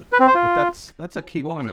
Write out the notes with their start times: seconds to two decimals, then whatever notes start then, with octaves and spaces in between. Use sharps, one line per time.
0.13 B4
0.20 C4
0.27 C5
0.34 F4